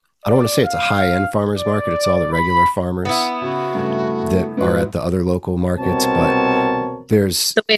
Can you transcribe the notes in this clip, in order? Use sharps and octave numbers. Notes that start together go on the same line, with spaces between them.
D5
F5
D5
B5
B3 E4
C#3 F#4
G2 C#3 A3
G#2 F#3 B4
C2 B2 C4 A#4 C#5 A5